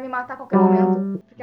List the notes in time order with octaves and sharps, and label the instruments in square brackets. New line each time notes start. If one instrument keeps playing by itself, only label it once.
[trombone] F#3 [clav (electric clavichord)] G3